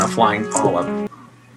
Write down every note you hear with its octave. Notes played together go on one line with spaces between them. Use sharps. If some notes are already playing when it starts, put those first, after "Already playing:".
Already playing: F#3
G#4
C#4
G#3